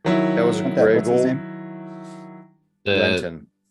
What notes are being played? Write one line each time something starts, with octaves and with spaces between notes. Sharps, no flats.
D#3 F#3 E4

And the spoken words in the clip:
That was what's that- what's his Gregor name? the Lenton.